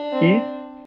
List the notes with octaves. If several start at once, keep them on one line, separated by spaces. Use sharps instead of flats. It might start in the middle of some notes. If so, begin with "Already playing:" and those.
Already playing: D4
C4